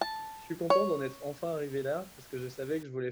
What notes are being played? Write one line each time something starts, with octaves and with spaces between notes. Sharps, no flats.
A5
C#5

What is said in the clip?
Je suis content d'en être enfin arrivé là parce que je savais que je voulais